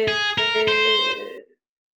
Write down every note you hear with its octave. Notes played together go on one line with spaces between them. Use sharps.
G#4
A#4
C5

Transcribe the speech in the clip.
e,